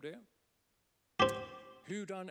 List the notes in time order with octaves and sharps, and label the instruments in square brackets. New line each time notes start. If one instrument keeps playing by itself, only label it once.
[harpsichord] C4 G4